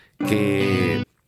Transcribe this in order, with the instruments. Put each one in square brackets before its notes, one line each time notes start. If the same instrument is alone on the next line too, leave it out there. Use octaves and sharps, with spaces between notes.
[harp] C3 G3 F#4 [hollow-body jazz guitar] D4 B4 C#5
[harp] G#2 [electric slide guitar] B3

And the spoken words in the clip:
que